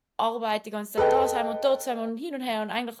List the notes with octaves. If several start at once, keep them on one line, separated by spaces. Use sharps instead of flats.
A4 B4 D#5 G5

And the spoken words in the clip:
Arbeit die ganze Zeit da sein und dort sein und hin und her und eigentlich